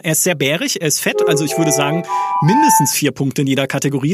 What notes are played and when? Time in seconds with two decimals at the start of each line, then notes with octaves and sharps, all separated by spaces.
1.13 F#4 G#4 C5
1.49 F#4 A4 E5 G5
2.09 G5 G#5 B5 D6
2.47 A5 G6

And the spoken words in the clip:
Er ist sehr bärig, er ist fett. Also ich würde sagen, mindestens vier Punkte in jeder Kategorie.